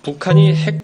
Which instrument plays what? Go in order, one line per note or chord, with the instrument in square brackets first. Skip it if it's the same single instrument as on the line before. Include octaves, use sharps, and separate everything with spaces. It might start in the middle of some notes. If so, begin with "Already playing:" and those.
[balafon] D#3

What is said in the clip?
북한이 핵